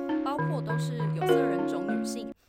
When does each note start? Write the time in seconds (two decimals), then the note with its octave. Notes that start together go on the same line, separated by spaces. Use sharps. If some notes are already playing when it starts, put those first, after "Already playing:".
Already playing: C#4 F4
0.09 D#4
0.39 D#3
0.69 D#3
0.99 D#3
1.21 F#4
1.29 C#4 F4 A#4
1.59 D#4
1.89 A3